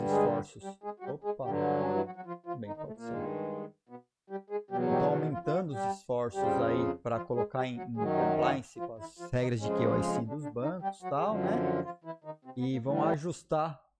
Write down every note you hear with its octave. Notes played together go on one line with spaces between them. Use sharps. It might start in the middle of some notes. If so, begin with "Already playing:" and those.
Already playing: G2 D3 G3
G#3 G#4
G3 G4
G#3 G#4
F#4
G3 G4
G#3 G#4
G2 D3 F#3 G3 G4
C#4
D3 D4
E3 E4
F#3 F#4
F#3 F#4
F3 F4
F3 F4
D#3 D#4
D#3 D#4
A3
A#2 A#3
G2 D#3 G#3
B2 B3
G3 G4
G#3 G#4
E2 B2 F#3 G3 G4
G3 G4
F#3 F#4
F3 F4
F4
F#3 F#4
G3 G4
F2 C#3 F3 G3 G4
F3 F4
G#3 G#4
G3 G4
F#3 F#4
F#2 D#3 F#3 G#3 G#4
G3 G4
F#3 F#4
F3 F4
E3 E4
F3 F4
D#3 D#4
F2 C#3 F3 G#3 C#4
C3 C4
C#3 C#4
D3 D4
D3 D4
D#3 D#4
G3 G4
F#3 F#4
G#4
F#2 D3 F3 G3 G4
G3 G4
F#3 F#4
F3 F4
E3 E4
D#3 D#4
C3 C4
B2 B3
A#2 A#3
A2 E3 G3 A3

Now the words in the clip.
esforços. Opa, bem, pode ser. Então, estão aumentando os esforços aí para colocar em, em, compliance com as regras de KYC dos bancos, tal, né? E vão ajustar,